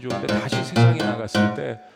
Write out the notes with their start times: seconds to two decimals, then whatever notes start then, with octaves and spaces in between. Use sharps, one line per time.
0.10 G2
0.29 G#2
0.52 C3
0.76 A#2
1.00 G#2
1.35 G#2